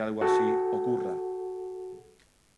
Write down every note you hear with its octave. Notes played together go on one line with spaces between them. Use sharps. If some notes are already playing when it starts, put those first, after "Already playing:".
F#4 G#4 A4 F#5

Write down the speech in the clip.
algo así ocurra.